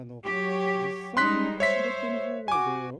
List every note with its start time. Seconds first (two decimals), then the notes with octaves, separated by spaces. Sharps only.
0.25 F#3 G4 C#5
1.17 G3 G#3 D#4 C6 F#6 B6
1.60 C5 C#5 E5 B6
2.48 F#4 G#5 D6